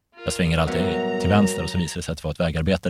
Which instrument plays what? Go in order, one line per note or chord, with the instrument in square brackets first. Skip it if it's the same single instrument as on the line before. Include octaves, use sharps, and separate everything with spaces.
[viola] F4 A#4
[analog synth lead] F#3 [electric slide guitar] G3 A#4 C#5 [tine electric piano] B3 E5 F#5 [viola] A#5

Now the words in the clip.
Jag svänger alltid till vänster och så visar det sig att det var ett vägarbete